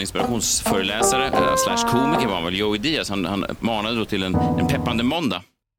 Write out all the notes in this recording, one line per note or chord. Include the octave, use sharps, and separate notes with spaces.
D#2 B3
A3 A#3
A#2 G3 G4
A1 D2 C5
A#3
D2 D6
F2 G#2 D3 E3 A#3 B3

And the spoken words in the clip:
inspirationsföreläsare, eh, slash komiker var han väl, Joey Diaz. Han, han manade då till en, en peppande måndag.